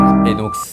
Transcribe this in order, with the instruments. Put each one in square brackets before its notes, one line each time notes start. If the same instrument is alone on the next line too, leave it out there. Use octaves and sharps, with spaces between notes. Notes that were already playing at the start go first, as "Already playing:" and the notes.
Already playing: [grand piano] C2 C3 D#3 G3 [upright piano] D6